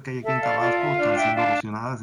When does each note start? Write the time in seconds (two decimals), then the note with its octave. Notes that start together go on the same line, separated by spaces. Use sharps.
0.23 A4 E5
0.42 D5 F5
0.60 F4 D5
0.78 E5
0.97 D4 D5 F5
1.15 E5 G5
1.33 D4 F5 A5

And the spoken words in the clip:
que hay aquí en Tabasco están siendo erosionadas,